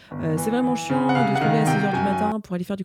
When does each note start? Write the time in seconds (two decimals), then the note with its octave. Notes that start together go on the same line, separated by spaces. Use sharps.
0.11 G1
0.37 E3
0.64 E3
0.90 C#3
1.09 F#5
1.15 C3 F5
1.35 F#5
1.41 D#3 F5
1.67 C3 G5
1.93 F#2 G#5
2.12 G#5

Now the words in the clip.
c'est vraiment chiant de se lever à 6 heures du matin pour aller faire du